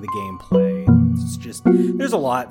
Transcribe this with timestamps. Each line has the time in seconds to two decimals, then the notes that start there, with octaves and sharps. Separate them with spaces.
0.08 C6
0.52 F#3 B4
0.87 F#2 B2 E3 F3 A#3
1.66 F#3 A#3 B3 F4 F#4